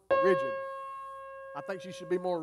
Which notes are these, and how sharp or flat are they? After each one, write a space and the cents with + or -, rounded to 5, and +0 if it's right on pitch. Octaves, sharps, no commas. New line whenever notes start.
C#5 -45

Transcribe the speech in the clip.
rigid. I think she should be more